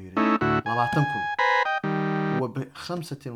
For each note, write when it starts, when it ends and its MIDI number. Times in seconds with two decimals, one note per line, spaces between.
0.17 0.36 57
0.17 0.36 61
0.17 0.36 63
0.17 0.36 64
0.41 0.59 38
0.41 0.59 45
0.41 0.59 64
0.41 0.59 66
0.66 1.34 80
1.39 1.63 71
1.39 1.63 72
1.39 1.63 80
1.39 1.63 82
1.39 1.63 83
1.65 1.78 75
1.65 1.78 79
1.84 2.39 51
1.84 2.39 55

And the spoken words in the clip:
yiri labaatan kun wa bikhamsatin